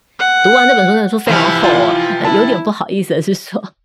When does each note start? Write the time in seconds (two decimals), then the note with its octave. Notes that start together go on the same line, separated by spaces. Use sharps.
0.19 F#5
1.27 C3 E3 F3 E4
1.64 F4
2.25 E4 A5